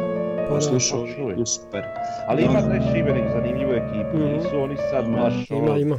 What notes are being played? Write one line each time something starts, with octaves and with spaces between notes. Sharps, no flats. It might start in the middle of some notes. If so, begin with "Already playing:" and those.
Already playing: A#2 F3 A3 C#5
D5
D#5
E5
F5
E5
D2 C3 E3 G3 D#5
D#5
D5
C#5
D5
D5
D5
D#5
C#5
D5
C#5
D5
B2 G3 B3 D5